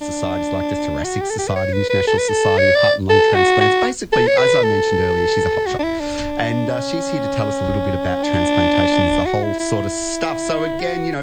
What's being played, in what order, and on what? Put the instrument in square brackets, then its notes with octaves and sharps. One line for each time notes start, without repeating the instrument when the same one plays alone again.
[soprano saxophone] D4
F#4
G4
A4
G4
B4
C#5
B4
B4
A4
B4
A4
C#5
D5
A4
F#4
F#4
A4
C#5
B4
A4
F#4
D4
E4
D4
C#4
D4
F#4
E4
E4
F#4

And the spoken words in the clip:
societies like the Thoracic Society, International Society of Heart and Lung Transplants. Basically, as I mentioned earlier, she's a hotshot. And uh, she's here to tell us a little bit about transplantations, the whole sort of stuff. So, again, you know,